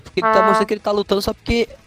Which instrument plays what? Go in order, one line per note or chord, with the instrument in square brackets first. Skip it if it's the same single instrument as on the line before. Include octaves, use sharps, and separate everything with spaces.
[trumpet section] A3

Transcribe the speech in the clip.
Porque ele tá mostrando que ele tá lutando só porque